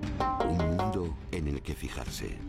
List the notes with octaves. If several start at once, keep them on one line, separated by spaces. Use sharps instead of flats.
C4
A#3
G#3
F#3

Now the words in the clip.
Un mundo en el que fijarse.